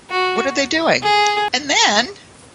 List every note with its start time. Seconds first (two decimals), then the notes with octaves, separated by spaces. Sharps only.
0.10 F#4
1.02 G#4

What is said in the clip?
What are they doing? And then,